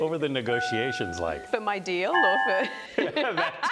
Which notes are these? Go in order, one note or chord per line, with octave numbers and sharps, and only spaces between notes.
F#5 F#6
G5 A5 C6 G#6 A6 F#7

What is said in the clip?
What were the negotiations like? For my deal or for.